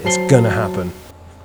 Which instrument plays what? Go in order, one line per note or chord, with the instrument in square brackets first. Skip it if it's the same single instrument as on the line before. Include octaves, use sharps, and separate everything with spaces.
[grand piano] F#3 C5 A5 C7 G7